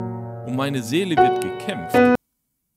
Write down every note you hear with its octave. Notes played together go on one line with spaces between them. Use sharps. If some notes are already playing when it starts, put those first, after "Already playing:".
Already playing: A#2 F#3
F#4 F#5
B3 B4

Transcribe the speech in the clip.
Und meine Seele wird gekämpft.